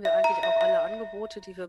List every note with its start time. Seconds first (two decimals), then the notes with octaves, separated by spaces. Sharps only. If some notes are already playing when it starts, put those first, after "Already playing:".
0.05 E5
0.24 A#5
0.43 E5
0.61 E5